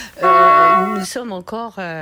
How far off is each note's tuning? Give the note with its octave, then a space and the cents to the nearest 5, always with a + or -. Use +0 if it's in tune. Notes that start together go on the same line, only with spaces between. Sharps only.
F#4 +0 E5 +45